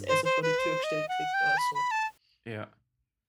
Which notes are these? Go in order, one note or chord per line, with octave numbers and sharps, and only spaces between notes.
C5
C5
B4
C5
D#5
F#5
G5
B5
B5
A5